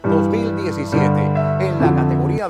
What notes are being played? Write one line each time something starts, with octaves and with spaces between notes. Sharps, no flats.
G2 E3 G3
G2 D3 G3
E5
F2 D3 F3